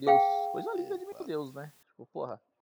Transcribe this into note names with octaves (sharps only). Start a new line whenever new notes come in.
G#4 F5 G5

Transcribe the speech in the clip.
Deus. Coisa linda Exato. de meu Deus, né? Tipo, porra.